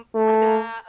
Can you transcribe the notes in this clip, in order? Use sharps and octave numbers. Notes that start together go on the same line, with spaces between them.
A3